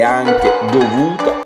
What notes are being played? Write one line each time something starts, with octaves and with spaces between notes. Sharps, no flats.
C#4
A#4 B4 F#5
G#3 B4 F#5
C#3 A#3
G#4
D4 D5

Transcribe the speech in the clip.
anche dovuta